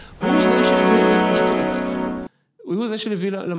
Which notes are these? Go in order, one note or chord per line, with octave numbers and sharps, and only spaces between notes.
F#3 A3 B3 C#4 D#4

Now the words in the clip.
הוא זה שהביא לפריצות, הוא זה שהביא